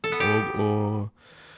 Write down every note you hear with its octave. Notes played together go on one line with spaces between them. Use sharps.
A4
B3
G4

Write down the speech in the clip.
og, og,